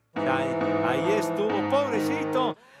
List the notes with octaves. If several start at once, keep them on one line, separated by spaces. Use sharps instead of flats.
G#2 E3
G#2
F3
G#2
G#2 D#3